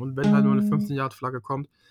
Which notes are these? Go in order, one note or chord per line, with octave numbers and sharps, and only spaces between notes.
G#3